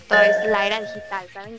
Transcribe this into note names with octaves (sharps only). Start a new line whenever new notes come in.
D#5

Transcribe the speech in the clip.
todo es la era digital, ¿saben?